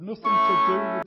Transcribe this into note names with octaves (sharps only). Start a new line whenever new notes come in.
A3 C#4 E4 C#6